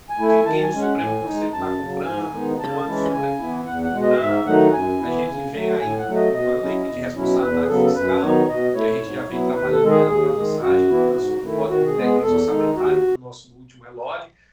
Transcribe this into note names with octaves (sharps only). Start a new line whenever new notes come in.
G#5
A3 E4
G#5
D#3 A5
G#5
G#3 C#4
F#5
A2 G#5
D#4
G#3
F#2 A5
C#3 F#3
G#2 G#5
D#3 G#3 B3 D#4
C#3 A5
E3 G#3 C#4 E4
C#3 G#5
E3 B3 E4
E2 F#5
F#5
B2 G#3
D#5
G#2 E5
D#3 F#3 A3 D#4 F#5
F#2 G#5
E3 B3 E4
C#3
F#3 A3
A2 G#5
F#5
F#3 A3
D#5
B2 D#5
F#3 C#4 E4
E2
B2 F#3 C#4 E4
E2 B4
G#4
C#3 F#3 B3 A4
F#2 B4
D#3 F#3 B3 D#4 C#5
B2 D#5
A3 E4 C#5
G#2
F#3 B3 E4
D#2 B4
A4
D#3 G#3
G#4
D#2 G#4
D#3 G#3
F#2 F#4
E3 B3 E4
G#2
D#3 A3 E4
D#3 F#4
G#4
G#3 B3
G#4
E2 A4
D#3 G#3 D#4
D#2 F#4